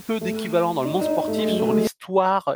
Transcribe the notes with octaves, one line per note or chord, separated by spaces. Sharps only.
A3
D#4
D#4
A3
G#3
F#3
A3
G#3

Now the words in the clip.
peu d'équivalents dans le monde sportif sur l'histoire